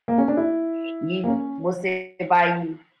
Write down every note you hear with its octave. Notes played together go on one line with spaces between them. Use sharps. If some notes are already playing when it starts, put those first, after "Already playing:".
A#3
C#4
D4
E4
A#3
C#4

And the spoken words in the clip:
E você vai